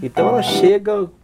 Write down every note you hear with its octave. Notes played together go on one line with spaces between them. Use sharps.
B2 G#3 B3 F#5
E3 G3 B3 D4 F#5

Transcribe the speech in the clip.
Então ela chega